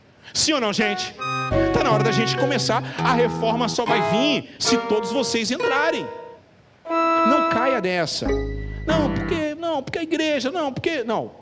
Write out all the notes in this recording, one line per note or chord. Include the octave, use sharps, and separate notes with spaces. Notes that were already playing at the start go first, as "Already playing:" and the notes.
F#4 F#5
C3 C4 G4 G#5 D#6
G1 E4 F#4 C#5 D#5
C#3
B4
E2
G#2 E3 E4 G#4
G3 A#3 A#4
A#4 B4
E4 E6
G#1 C#4 G#4 B6
G2 E3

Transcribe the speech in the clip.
Sim ou não, gente? Está na hora da gente começar. A reforma só vai vir se todos vocês entrarem. Não caia dessa. Não, porque não, porque a igreja, não, porque não.